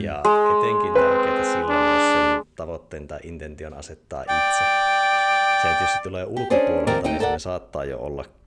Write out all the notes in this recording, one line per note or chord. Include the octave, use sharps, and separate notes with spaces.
G#3
C4 B4
D4
D5 G5
G4
C#4 D4 G#4 C5 D5
D#3 F3 G#3 C4 A#4 D5
D#2 A3 D#4 D#5 G5
A4 A#4 D5 F#5